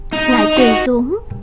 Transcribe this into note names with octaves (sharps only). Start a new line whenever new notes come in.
D#4
D#4
F#4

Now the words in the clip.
Ngài quỳ xuống,